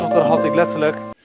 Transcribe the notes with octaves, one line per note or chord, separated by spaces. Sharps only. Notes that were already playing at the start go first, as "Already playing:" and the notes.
Already playing: A2 G3 F5
D5
A2
C5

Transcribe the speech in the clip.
Want dan had ik letterlijk